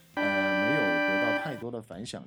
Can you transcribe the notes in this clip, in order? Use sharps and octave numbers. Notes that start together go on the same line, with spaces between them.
D4 G5 B5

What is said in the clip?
呃，没有得到太多的反响。